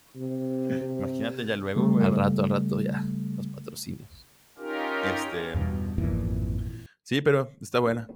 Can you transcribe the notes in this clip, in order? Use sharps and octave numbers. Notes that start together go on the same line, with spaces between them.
C3
C3
C#3 G3 A3
C#4 D#4 F4 G4 A#4
E2 G2 B2 E3
G#1 F2 A#2 E3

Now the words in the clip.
Imagínate ya luego, güey. Al rato, al rato ya, los patrocinios. Este. Sí, pero está buena.